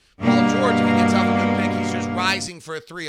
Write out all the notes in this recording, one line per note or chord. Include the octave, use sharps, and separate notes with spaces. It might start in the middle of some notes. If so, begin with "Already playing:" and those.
G2 B2 A#3